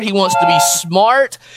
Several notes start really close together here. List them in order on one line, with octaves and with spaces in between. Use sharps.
A5 C#5 F5 G#5